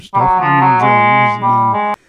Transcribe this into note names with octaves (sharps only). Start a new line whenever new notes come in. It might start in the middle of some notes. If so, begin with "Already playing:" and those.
G3
F#3
F3
F#3
G#3
G3
G#3